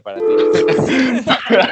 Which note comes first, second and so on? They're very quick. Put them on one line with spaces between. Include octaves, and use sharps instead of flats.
F4 A4 G#4 D#4 B4